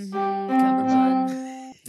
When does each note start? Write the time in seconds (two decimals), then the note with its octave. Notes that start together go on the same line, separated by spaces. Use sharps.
0.13 G4
0.49 C4
0.85 C4